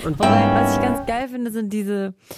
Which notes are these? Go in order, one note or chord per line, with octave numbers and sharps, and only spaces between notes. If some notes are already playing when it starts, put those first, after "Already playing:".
G#2 G3 A#3 B3 C#4 E4 E5 G5